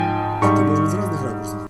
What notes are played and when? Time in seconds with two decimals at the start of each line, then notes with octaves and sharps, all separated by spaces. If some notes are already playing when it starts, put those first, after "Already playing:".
Already playing: G#2 F3 G5 G#5
0.42 G#2 G3 C#6